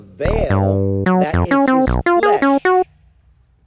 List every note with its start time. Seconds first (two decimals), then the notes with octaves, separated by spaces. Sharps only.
0.25 D#1
0.50 G2
1.06 F#3
1.34 F2
1.51 C#4
1.68 C4
1.87 B1
2.06 F4
2.23 G#4
2.42 C#4
2.65 F#4